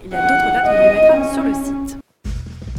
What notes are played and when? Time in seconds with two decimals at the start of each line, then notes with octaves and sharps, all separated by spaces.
0.14 F#5
0.66 D#5
1.13 C#4